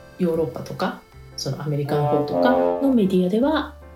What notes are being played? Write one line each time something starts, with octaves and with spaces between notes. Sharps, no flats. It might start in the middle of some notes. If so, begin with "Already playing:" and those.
D3
F2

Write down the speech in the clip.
ヨーロッパとかそのアメリカの方とかのメディアでは、